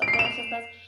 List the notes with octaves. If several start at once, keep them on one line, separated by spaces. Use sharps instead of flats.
D7
C7
D7
E7
F7